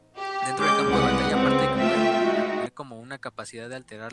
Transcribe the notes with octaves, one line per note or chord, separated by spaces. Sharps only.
G4
G#3 C#4 D6 G6
C2 G#3 B3 B4 F#5
C#2 C4
A3 A#3 F4 E5 G5
G#3 D#4 F#4